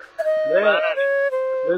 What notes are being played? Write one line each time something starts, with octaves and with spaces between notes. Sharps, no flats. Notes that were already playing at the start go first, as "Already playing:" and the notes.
E5
D#5
C#5
C5